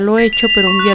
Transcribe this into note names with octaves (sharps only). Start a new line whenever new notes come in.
B6
F7
F7
C#6
F#6